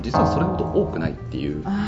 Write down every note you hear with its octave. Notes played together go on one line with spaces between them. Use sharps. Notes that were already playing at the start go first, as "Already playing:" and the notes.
E2 G#2 D#3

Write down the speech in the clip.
実はそれほど多くないっていう